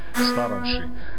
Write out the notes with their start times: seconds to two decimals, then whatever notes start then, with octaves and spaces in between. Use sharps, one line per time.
0.16 B3